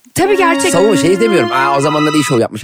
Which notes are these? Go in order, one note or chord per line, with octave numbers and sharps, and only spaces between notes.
C#4 A#5
F4 C6
B5 D#6 E6 B6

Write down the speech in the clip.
Tabii gerçek. Savunma şey demiyorum. Aa, o zamanlar iyi şov yapmış.